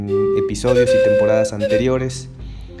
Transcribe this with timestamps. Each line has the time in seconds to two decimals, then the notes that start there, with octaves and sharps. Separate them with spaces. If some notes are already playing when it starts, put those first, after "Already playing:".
0.08 G4
0.68 C5
0.74 B4
0.86 C5
1.61 C#5
1.69 C5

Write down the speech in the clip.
episodios y temporadas anteriores,